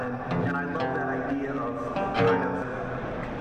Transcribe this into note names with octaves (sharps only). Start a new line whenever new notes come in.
F2
C3
G3
F#2 A#2 F#4 G#4 F5 G5
A3 A#4